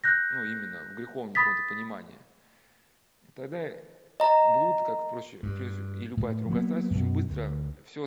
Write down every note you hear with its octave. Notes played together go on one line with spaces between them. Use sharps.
F#6 G6 A#6
B5 D#6 A6 B6
D#5 A#5
G2
A2
F#3 A#3 B3
F#2 B2
D2